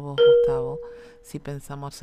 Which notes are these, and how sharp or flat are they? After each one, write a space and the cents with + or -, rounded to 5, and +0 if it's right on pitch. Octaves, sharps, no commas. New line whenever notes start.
A#4 +40